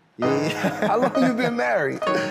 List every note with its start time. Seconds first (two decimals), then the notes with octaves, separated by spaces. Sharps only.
0.22 A#1 G#2 E3 G#3 D#5
1.15 D#5
2.02 D#5
2.07 D#3 F#3 C#5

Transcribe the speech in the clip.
Yeah. How long you been married?